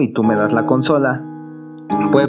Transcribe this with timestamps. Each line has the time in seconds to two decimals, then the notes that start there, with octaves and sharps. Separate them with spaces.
0.23 D#3 B3 D#4 G#5
1.90 G#2 D#3 G3 D4 G#5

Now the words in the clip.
y tú me das la consola. Puede